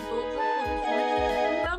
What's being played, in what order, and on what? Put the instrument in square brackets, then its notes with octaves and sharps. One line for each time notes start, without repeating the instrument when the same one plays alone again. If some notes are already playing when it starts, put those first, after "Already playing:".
Already playing: [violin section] D#4 G#4 B4
[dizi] A5
G#5
[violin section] B3 D#4 G#4 D#5 G#5 [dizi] F#5
[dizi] E5
F#5
E5
F#5
E5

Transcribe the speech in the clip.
todas as posições na